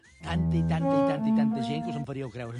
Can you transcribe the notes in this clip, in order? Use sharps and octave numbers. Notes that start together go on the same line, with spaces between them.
E2
C#4
A3
A#3